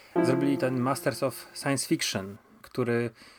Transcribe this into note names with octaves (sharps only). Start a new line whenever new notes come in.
F3 E4